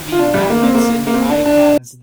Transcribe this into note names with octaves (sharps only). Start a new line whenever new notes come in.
F4
D4
G3
A#3
C4
A#3
A#3
C4
D4
D4